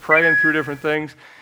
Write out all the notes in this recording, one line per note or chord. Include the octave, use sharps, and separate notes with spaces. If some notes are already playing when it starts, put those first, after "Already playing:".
B6
D7
G#6